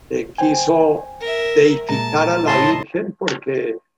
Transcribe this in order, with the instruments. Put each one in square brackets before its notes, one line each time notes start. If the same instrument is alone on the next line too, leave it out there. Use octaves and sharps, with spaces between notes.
[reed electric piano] C5 G5 G#5
[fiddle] A#4 E5
[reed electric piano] A#2 G#3 A#5 [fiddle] A5
[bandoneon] A2 A5 C6 [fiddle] D#5 E5